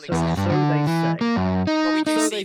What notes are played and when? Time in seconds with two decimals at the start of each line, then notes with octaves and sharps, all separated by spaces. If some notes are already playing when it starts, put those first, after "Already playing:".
0.12 E2
0.37 G2
0.50 D3
0.87 E3
1.21 A#3
1.36 F#2
1.67 D#4
2.07 D#4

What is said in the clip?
So, eccentric. so they say. Well, we do so see